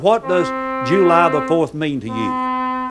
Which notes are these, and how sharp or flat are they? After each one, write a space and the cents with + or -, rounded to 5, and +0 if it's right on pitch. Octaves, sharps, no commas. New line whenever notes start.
C4 +5
C4 -40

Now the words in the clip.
what does July the 4th mean to you?